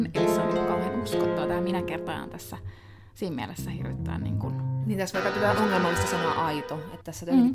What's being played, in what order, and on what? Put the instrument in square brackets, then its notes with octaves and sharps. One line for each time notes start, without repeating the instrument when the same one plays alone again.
[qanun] F3 G#3 A3 A4
C5 F#5
F3 G#3
[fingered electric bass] C2
C2
E2
G#2
C3
[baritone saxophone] G2 [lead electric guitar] B3 [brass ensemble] A#4 B4